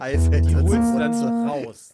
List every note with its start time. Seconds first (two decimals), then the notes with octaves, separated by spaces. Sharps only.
0.14 E2
0.72 A#3